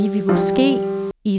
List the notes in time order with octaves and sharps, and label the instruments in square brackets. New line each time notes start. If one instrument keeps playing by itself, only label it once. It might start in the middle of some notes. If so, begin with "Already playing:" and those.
Already playing: [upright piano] G3
F3
G3